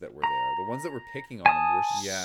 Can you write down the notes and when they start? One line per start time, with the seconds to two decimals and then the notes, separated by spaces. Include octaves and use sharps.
0.24 A#5
1.46 G#5 A5 D#6